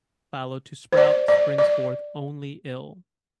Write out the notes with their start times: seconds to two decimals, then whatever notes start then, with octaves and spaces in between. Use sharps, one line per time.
0.93 C5
0.97 D5
1.28 D5
1.58 D5